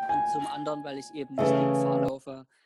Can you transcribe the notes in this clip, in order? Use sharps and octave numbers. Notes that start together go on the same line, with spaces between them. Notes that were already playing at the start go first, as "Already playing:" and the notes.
Already playing: G5
G#5
C#3 E3 A3 E5